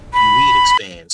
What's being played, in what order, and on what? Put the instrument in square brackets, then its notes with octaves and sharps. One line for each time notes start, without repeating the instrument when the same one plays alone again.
[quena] B5